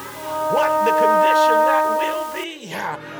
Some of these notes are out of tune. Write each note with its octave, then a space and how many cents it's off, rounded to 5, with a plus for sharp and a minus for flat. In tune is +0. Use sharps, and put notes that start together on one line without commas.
D#4 -5